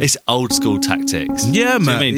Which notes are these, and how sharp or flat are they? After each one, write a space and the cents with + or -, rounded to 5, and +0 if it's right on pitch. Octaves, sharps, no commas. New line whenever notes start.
C#4 -15
C#4 -25